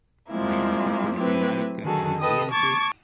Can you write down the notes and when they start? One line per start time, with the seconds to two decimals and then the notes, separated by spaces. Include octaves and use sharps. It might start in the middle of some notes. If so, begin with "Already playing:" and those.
0.29 F3 G3 G#3 A#3 C4 E4
1.13 F#3 A3 C4 E4 G4 B4
1.82 D3 D#3 F#3 F#4 G#4 A4
2.18 A4 B4 D#5 G5 D#6
2.50 A5 C#6 D6 G#6 A6